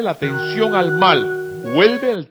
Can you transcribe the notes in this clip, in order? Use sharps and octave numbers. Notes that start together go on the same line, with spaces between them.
D#3 F#4 F#6
C#5